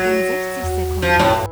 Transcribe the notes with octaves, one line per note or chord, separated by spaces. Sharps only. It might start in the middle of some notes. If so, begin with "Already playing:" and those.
Already playing: F#3
F3
A2